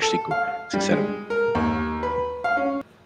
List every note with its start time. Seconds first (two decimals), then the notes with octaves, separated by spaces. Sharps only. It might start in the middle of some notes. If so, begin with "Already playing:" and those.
0.02 A4
0.31 F5
0.74 G3
0.91 G#3
1.30 A#4
1.55 D#2
2.03 B4
2.44 F5
2.57 C#4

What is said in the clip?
esticou, sinceramente.